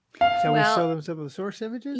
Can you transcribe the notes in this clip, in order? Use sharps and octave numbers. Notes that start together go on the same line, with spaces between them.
F5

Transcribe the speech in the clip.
Shall well, we show them some of the source images?